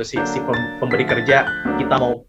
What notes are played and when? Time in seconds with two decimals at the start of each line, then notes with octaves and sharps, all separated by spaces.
0.16 D3 F#3 A#3 D4 G6
0.53 A6
0.91 D3 F3 A3 B6
1.09 A6
1.29 G6
1.47 F#6
1.65 D2 D3 F#3 A#3 D4